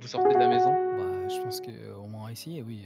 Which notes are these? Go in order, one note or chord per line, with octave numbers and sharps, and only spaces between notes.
F#4
G#4
F#4
F#4